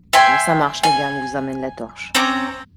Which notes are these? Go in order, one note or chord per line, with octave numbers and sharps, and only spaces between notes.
E5 G5 G#5 C6
G#5
C4 C#4 A#5 D6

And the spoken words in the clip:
Bon, ça marche, les gars, on vous amène la torche.